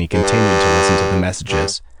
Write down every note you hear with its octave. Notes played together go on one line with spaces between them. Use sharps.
G#2
G2
G2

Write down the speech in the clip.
he continued to listen to the messages